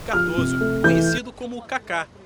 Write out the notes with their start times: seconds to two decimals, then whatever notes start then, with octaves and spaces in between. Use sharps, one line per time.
0.13 F3 F6
0.38 C3
0.61 A3
0.84 E3 G6